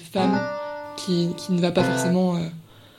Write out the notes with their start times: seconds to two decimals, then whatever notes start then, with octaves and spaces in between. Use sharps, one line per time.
0.17 G#3 C4
0.33 D4 A#5
1.78 C3 F3 A4 B4 C5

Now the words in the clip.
femmes qui, qui ne va pas forcément euh,